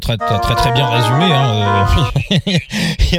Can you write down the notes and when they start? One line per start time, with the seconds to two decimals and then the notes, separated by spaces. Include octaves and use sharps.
0.20 A#3 D#5
0.32 D5
0.38 F4
0.44 D5
0.56 A#3 B4
0.68 A#4
0.75 D4
0.81 B4
0.93 D#4 A#4
1.02 G#4
1.11 A#3 F#4
1.20 G#4
1.29 A#3 F#4
1.41 G#4
1.48 A#3
1.60 A#4
1.65 F4 B4
1.84 B3